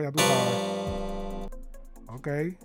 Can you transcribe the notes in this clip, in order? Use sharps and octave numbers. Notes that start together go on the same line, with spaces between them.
G2 F3 B4 D5 A#5 C#6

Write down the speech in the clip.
ya tú sabes. Ok.